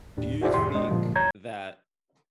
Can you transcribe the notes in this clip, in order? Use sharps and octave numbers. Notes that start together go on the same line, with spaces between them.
D#2 A2 D4 G4
E4 F#4 G#4 C5 D5 E5
C2 F2 A2 D#3 G4 C6
G#3 D4 D#5
G2 A#2 D3 F3 A#3
C#2 C#5 A#5 G6 G#6